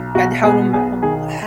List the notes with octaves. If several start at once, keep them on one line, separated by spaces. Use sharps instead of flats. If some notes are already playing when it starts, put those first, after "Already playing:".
Already playing: B1
B2 F#4
B3 G#4
B1 G#4
D#3 G#4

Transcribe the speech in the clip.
قاعد يحاولون معهم.